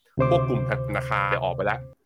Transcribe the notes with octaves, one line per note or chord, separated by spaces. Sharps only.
D2 C3 C5 D6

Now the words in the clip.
พวกกลุ่มธนาคารออกไปแล้ว